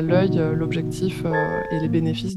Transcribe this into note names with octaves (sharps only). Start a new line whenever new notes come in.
A#2 C#3 E3 A#3 D#4 F#4
A4 C5 A5 G#6 A6
A2 A#3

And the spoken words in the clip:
l'œil euh, l'objectif euh, et les bénéfices